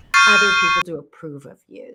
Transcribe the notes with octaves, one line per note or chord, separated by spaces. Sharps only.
C#6 F6 G6 A6 C7 D#7